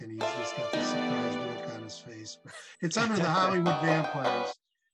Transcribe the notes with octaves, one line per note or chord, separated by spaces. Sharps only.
F4 A4 D5 E5
E3 G3 A3 B3 D#4
A#4
E4
D#3 F#4 D5
D#3 F4 D#5 G#5
G5
G3 B3 C#4 F4 B4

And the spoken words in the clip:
and he's just got this surprised look on his face. It's under the Hollywood Vampires